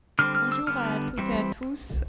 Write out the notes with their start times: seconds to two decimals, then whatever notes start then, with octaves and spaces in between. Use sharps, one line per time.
0.19 D3 G3 C4 F6
0.35 F6
0.52 E6
0.67 D3 G3 B3 F6
1.18 E3 G3 C4